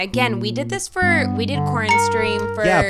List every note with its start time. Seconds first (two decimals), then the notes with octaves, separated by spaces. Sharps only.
0.13 A#2
1.02 G2 B3
1.51 D3
1.89 A#4 A#5 C#7